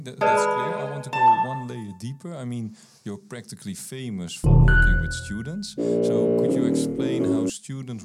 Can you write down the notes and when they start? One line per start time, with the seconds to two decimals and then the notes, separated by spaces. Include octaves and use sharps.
0.21 G#3 B4 D5 A5
0.37 B5
1.13 A5
1.28 D6
4.44 E1 B2 D#3
4.68 F#6
5.78 A#1
6.47 D#1
6.97 A1
7.19 F#2